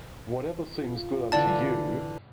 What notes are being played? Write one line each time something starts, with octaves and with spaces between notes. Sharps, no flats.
F4
D3 E3 D4 D5 A5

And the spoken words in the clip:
whatever seems good unto you,